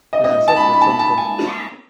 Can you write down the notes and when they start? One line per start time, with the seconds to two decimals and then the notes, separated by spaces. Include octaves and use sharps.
0.13 D#5
0.24 D#5
0.48 A5
0.56 B5
0.64 A5
0.73 B5
0.81 A5
0.90 B5
0.99 A5
1.18 G#5